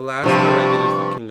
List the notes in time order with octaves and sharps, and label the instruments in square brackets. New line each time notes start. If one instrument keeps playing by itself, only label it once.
[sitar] G2 F3 [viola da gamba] C3 [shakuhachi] C#6